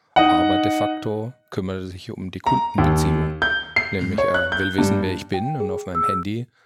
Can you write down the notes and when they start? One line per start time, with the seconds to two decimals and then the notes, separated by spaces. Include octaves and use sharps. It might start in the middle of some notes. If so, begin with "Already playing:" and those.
0.16 D#4 D#5 F#5
2.46 A#5
2.78 D#2
3.42 G6
3.76 C7
4.18 C#5
4.34 F#6
4.52 G6
4.78 G2
5.34 G5
5.60 G#4
5.95 E6